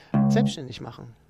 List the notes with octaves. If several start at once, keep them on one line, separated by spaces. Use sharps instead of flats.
C#2